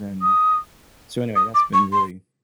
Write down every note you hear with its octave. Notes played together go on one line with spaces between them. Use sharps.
D#6
D#6
D6
C#6
C6